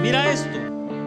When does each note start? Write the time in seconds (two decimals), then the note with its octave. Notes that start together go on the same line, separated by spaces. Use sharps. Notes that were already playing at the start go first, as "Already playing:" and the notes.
Already playing: D4 F4
0.25 D#4 G4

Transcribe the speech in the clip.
Mira esto,